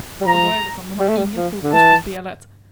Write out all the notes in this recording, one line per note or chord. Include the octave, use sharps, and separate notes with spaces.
G3
F3 A#5
G3
A3
G3
F3
D3
E3 A5